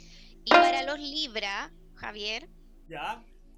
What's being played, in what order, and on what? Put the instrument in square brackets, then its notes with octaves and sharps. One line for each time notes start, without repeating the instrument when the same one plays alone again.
[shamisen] D#4 F4